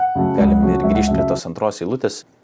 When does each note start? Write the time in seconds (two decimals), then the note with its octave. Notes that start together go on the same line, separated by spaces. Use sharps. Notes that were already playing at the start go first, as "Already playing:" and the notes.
Already playing: F#5
0.15 C#3 F#3 A3
0.38 C#2
0.61 C#3 F#3 A3
0.83 C#2 E5
0.95 F#5
1.07 C#3 F#3 A3 E5
1.18 E5